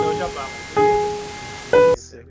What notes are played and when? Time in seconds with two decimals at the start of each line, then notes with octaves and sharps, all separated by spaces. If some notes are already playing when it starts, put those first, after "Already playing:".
Already playing: G#4
0.77 G#4
1.73 B4